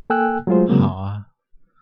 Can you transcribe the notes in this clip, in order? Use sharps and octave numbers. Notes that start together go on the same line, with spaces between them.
A#3 A4 G5 G#5 E6 F#6
F#3 G#3 A3 F4 G#4 C5
C#3 F#3 G#3 A#3 C4